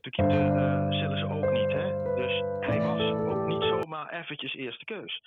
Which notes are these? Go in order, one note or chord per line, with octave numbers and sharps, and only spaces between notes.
G2 D3 C5
D5
C5
C5
B4
A2 E3 D5
A4
A4
G4
A4